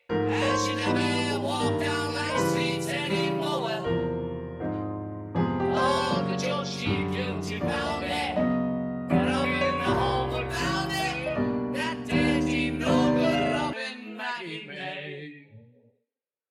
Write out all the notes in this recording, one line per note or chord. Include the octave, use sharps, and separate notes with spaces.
G#2 F3 A3 A#4
C#5
C5
G#2 E3 G3 B3 D#4 B4
G2 D#3 G3 A#3 A#4
C5
C#3 E3 G3 B4
C#3 E3 G3
E2 C3 F3 A#4
G#2 F3 G#3 C4 D#4
F2 C3 F3 G#3 B3 G#4
G4
C5
C#5
C#3 F#3 A#3 D4
F#2 D3 G3
D2 D3 F3 A#3 D5
E5
F#5
C#3 F#3 B3 D#5
F2 D3 G3 B3 D5
C#5
C#5
C2 A#2 G3
C#3 E3 G#3 C#4
D#5
B2 G3 A#3 D4 D5
D#2 D#3 G3 B3
C3 D#3 G3 B3 D5
D5
E5
F5
E5